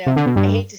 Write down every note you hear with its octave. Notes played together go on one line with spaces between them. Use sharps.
C3
D3
B2
G2